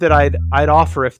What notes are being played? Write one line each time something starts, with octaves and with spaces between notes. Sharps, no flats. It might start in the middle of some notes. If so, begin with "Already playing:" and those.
E2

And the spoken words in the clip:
that I'd I'd offer. If